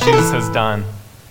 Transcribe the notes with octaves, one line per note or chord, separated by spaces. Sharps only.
B3
A#4
A4
E3